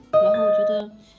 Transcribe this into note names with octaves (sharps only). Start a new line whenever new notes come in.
D#5
A6